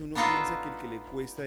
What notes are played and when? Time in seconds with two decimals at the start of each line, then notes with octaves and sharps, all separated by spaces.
0.15 B3 D4 D#4 F4 A4 B4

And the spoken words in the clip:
uno piensa que el que le cuesta